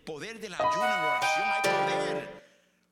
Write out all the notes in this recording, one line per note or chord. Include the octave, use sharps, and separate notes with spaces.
D#5 B5
F#5
D#4 G5
D3 F3 G3